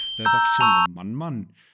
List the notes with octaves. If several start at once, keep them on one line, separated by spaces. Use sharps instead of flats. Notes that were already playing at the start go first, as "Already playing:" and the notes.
Already playing: G7
A#5 E6 G6
A5 C#6 E6 F7